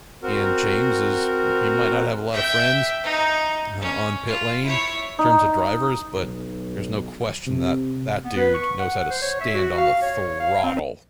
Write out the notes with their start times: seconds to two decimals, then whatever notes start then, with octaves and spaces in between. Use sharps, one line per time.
0.23 C4 F#4 A#4
2.33 E5 G5
3.04 D#4
3.81 C#4
4.27 F4
4.64 E4 C#5
5.19 D#4
6.13 B1
7.47 C3
8.24 B3
8.36 B4
8.54 C#6
8.79 F#5
9.10 C5
9.22 C#5
9.40 E5
9.54 F#4
9.78 F5
10.02 C#5
10.40 F5
10.63 C4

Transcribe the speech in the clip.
And James is, he might not have a lot of friends uh, on pit lane in terms of drivers, but there's no question that that dude knows how to stand on the throttle.